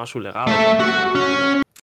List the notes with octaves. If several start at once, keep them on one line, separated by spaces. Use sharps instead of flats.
A3 E5
F#4
C#4